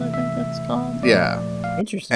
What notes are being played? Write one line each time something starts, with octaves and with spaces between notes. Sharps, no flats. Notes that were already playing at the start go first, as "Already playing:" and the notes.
Already playing: C3 E3 A3 E5
E5
A#2 F3 A3 D5
F5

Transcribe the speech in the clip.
I think it's called. Yeah. Interesting.